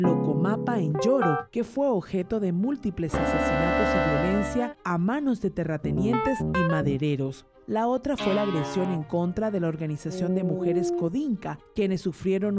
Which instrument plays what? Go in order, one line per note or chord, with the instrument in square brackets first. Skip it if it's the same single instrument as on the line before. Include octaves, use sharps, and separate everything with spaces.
[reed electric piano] C#3 F3 G#3 B3 G#4 B4
G4 C5
A#4 F#5 G5 D6 E6 G6
[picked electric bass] C#2 C#3 [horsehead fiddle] B3 E5 [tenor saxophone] C4 [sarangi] D4
[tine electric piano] D2
C3
A4
A5
D#2
C5
C#5
C2
[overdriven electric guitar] C#3 [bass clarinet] G#3
[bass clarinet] A#2
F2
[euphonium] F#3
[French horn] F4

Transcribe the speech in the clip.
Locomapa en Lloro, que fue objeto de múltiples asesinatos y violencia a manos de terratenientes y madereros. La otra fue la agresión en contra de la organización de mujeres Codinca, quienes sufrieron